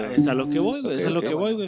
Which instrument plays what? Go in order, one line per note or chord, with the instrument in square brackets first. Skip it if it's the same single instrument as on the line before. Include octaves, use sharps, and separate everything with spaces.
[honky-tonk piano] D3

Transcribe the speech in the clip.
ah, es a lo que voy, güey, es a lo que voy, güey.